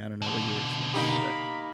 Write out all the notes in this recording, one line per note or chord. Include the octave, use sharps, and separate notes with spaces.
B2 D3
A#3 D#4 G4 B5